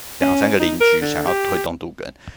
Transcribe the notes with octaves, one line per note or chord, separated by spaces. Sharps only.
C#4
D#4
A#4
D3
G4